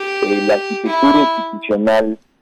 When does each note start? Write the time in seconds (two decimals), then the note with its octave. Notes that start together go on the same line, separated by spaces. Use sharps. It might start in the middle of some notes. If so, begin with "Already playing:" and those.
Already playing: G4
0.86 E4